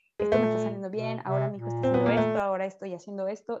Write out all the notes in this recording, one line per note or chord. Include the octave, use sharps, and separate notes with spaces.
G#3
A#2 A3
B2
C3
A#2
C4
B3
A#3
A3